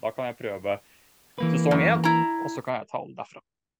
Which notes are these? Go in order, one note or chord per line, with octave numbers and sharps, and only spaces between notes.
E3 A#3 B4
F#2
E4 A#5